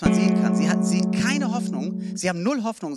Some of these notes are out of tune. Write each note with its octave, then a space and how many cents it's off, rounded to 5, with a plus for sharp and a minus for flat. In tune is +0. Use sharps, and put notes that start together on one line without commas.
F#3 +0 A3 -45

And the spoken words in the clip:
man sehen kann. Sie sehen keine Hoffnung, sie haben null Hoffnung,